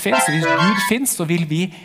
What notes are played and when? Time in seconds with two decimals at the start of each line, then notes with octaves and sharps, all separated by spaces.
0.11 C5 E5 F5 G5 A5 A#5
0.24 G#6 A#6 B6
0.41 E4 B4 D5 E5
0.56 A5 C6 C#6 F6 G6
0.73 B5 G#6 A6 B6 C#7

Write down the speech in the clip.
fins, og hvis Gud fins, så vil vi